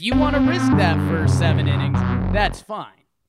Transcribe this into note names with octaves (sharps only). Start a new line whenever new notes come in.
F#1 C4
A#2
F#2 D3 G3 D4
G2 C3
F#1 F#2 B2 F#3
F1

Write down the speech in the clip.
you want to risk that for seven innings, that's fine.